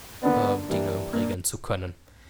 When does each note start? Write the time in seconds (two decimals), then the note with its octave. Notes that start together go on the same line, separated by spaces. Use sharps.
0.23 D3 A#3 B3 D4
0.68 G2 E3 G3 A#3 D4
1.13 A#2 A#3 D4